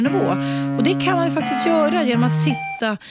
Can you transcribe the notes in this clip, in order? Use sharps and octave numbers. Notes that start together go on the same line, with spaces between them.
C#3
A3 F#5
D#3
G5